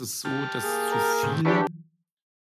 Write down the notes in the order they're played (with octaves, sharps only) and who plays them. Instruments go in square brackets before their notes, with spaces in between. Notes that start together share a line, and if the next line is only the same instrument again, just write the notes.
[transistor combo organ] G4 A5 F6
[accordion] A#3 G#4
[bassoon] A#4
[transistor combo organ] A2 C3 G4
[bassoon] E2 [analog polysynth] D4 G4 [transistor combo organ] E4 B4 C#5